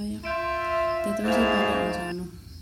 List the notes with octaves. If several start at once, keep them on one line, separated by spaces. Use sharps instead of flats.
F4 E5 G6 D7 E7
G#2 A3 E4 F5 G#5 A6 E7 F7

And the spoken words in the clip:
Ja, että tosi paljon on saanut